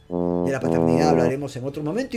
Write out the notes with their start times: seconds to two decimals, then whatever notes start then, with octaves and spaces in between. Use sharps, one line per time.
0.11 F2
0.64 E2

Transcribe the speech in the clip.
De la paternidad hablaremos en otro momento.